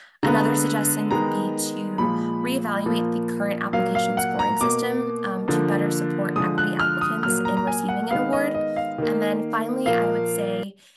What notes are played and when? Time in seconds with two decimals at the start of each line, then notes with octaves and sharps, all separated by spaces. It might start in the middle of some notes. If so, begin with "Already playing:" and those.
0.23 D3 G#3 B3 A#5
1.11 D#3 G#3 B3 A#5
1.98 A#2 F3 G#3 B5
2.86 A#2 F3 A#3
3.73 A#2 F#3 A#3 F5
3.95 F5
4.17 F#5
4.39 A#5
4.61 B2 A#3 D6
5.48 D3 F3 A#3
6.36 D3 F3 G#3 D#6
6.58 F#6
6.80 F6
7.01 D#6
7.23 A#2 F#3 A#3 F6
7.45 A#5
7.57 A#5
7.67 G#5
7.89 F#5
8.11 D#3 G#3 B3 F5
8.33 D#5
8.54 D#5
8.76 F5
8.98 D#3 A#3
9.86 A#2 F3 A#3 F5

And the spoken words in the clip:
Another suggestion would be to reevaluate the current application scoring system um, to better support equity applicants in receiving an award. And then finally, I would say